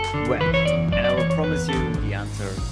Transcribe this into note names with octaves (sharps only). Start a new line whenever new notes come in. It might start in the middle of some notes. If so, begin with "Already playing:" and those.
Already playing: A4
D3
E3 B4
C#5
E2 D5
F#2 D5
D5
E3 C#5
C#5
E2 B4
D3 A4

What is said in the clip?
web? And I will promise you the answer